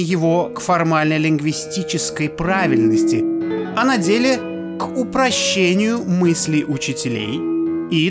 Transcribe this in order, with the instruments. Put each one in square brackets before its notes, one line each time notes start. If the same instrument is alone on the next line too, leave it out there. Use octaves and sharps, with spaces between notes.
[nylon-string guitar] D#3
B3
D#2
D#2
D#3
D#2
A3
E2 G#3
C#3
C#3 F#3
A4
G#4
F#4
E4
E3
G#4
F#2 B4
F#2
F#2 C#5
F#2
D#3 B4
D#3
E2 G#4
E2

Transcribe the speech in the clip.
его к формальной лингвистической правильности, а на деле к упрощению мыслей учителей и,